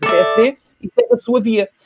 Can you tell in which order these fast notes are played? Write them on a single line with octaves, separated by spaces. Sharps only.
A4 D5 E5